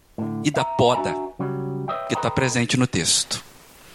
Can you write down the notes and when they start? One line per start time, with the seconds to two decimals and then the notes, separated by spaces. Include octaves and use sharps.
0.18 A2 D3
0.54 E5 A#5
0.94 D4 F#4 E5 G#5 A#5
1.39 C#3 F#3 G3
1.88 B4 C#5 D#5 E5 G5
2.15 A4 B4 C5 D#5 G5 A#5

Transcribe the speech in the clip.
e da poda, que está presente no texto.